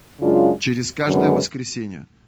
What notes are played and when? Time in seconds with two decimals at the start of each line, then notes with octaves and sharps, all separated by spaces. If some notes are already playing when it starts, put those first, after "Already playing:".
0.20 F#2 C#3 G#3 D4 F4
1.07 F#2 D3 G#3 B3